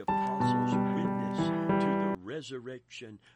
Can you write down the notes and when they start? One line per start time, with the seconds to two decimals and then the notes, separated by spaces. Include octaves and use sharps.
0.08 G3 A5
0.40 B2 A5
0.72 G3
1.05 G3
1.38 E3
1.69 G3